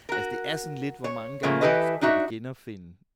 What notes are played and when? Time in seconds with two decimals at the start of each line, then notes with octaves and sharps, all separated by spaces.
0.09 F#4 A#4
1.04 C#5
1.43 C#3 F3 A3 A#3
1.61 E3 E4 G4 A4 B4 D#5
2.01 D4 D#4 F#4 E5